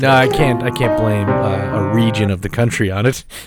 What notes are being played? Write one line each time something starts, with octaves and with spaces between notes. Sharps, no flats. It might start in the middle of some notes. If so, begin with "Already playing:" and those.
C5
B4
G#4
G4
B2 F4
D#4
C3 D4
D#3 D#4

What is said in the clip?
No, think. I can't. I can't blame uh, a region of the country on it.